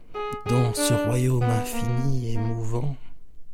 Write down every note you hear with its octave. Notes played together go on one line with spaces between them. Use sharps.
G#4
G#4
D4
B3
A#3
A#3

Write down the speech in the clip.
dans ce royaume infini et mouvant.